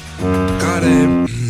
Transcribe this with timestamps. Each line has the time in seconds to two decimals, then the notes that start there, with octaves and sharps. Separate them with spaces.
0.21 F#2
0.80 F2